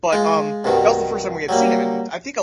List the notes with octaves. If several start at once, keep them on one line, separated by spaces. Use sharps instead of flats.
G#3 F4
C2 G2 B2 D#3
F#3 G3 A#3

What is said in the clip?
But um, that was the first time we had seen him, and I think a